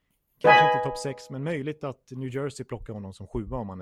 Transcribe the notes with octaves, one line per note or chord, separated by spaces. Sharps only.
B4 D#5 G#5 B5